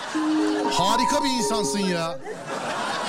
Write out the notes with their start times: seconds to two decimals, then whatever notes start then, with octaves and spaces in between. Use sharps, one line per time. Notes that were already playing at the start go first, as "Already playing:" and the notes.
0.15 D#4
0.39 G#4
0.65 C#4 A#5
0.77 B5
0.89 C#4 A#5
1.14 C#4
1.40 G#4
1.64 C#4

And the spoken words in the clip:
Harika bir insansın ya.